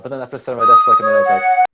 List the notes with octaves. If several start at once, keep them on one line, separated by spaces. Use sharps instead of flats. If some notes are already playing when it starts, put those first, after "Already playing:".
D#6
C#5
F#5